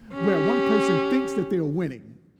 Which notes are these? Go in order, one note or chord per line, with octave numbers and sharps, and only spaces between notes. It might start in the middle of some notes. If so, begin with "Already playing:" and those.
C#4 G4